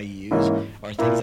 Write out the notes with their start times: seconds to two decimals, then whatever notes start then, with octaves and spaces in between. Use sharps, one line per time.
0.31 G#2 E3 A#3 C#4 E4
0.98 A#2 A#3 E4